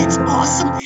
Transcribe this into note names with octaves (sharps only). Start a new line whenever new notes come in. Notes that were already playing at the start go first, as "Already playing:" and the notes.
Already playing: F2 C3 E3
C4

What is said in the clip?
It's awesome.